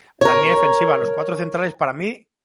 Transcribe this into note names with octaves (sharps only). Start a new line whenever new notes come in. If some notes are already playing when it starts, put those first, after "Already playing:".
A#4 C#5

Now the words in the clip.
la línea defensiva, los cuatro centrales, para mí,